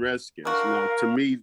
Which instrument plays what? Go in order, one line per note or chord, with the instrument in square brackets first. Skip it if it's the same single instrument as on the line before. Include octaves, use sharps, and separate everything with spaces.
[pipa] D3 F#4 [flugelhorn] A#4 [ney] F5